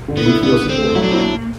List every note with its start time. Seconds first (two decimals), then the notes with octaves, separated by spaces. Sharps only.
0.08 D3
0.17 B3
0.26 E4
0.43 D3 B3
0.61 D3
0.69 C4
0.78 A3
0.95 F#3 E4
1.03 D4
1.11 C4 E4
1.19 D4